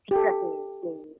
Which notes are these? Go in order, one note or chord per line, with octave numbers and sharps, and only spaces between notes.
G4
A4